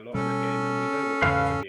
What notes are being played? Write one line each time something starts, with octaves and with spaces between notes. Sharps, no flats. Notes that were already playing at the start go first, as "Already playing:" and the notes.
B2 G3 C#4 A4
E2 G#2 C#3 B4 F5 F6